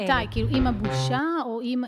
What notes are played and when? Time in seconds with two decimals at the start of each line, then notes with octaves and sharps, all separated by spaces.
0.13 G#2
0.37 A2
0.54 A#2
0.61 B2
0.84 C3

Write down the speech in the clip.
מתי? כאילו, עם הבושה, או עם...